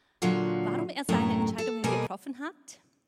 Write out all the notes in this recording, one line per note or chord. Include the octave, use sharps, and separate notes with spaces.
A#2 D3 F#3 F4 F#4
F#2 A2 C3 A3 E4 A#5
A4
B2 G3 A#3 D#5 G#5